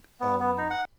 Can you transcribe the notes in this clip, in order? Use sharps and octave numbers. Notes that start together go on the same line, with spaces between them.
B3
B3
D#4
F#5